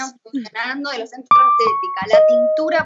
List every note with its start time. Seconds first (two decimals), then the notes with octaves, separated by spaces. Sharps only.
1.31 D6
1.67 C#6
2.13 D#5